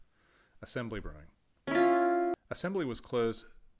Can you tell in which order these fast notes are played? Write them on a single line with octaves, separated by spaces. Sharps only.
C#4 E4 F4